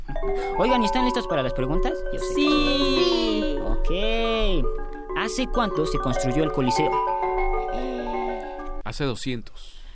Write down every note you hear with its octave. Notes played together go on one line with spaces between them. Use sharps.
D4
E5
G4
F#5
B4 G5
D4 A5
C#5 B5
C#5 A5
F#4 B5
F#4 C#6
C#5 D6
C#5
F#4
F#4
C#5
C#5
F#4
F#4
D6
C#5 C#6
C#5 C#6
F#4 C#6
F#4 C#6
E4
A4
C#5
E4
E4
A4
C#5
E4
D6
D4 C#6
F#4
A4
D4
D4
F#4
A4
D4
C#5 D6
F#4 C#6
A4
D6
C#4
E5
C#5 F#5
F#4
A4
C#4
A5
F#4 G5
A4 B5
C#5 A5
F#4 F#5
F#4 G5
A4 F#5
C#5
E5
F#4
D4 D5
A5
F#4 G5
F#5
C#5 E5
D4
D4 D6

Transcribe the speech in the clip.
Oigan, ¿y están listos para las preguntas? Yo sé que- Sí. Ok. ¿Hace cuánto se construyó el Coliseo? Eh, Hace 200.